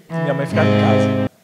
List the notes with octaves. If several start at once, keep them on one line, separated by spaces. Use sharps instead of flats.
E3
G#2 C3 C4